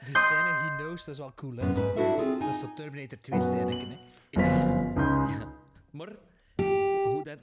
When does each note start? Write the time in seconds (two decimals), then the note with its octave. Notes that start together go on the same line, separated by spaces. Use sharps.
0.15 D#5 C6 G6
1.61 F#2 A2 C3 G#3 B3 C#4
1.76 G#2 B4
1.96 G3 D4 E4 F#4 A4 E5
2.18 C4 F4 G#4
2.41 D#4 G#5
3.32 F#2 B2 B3 F#4
3.72 F#7
4.36 G1 F#2 F3 C4 F5 B6
4.96 C#2 C#3 D#4 G#5 C6 G6
6.59 G4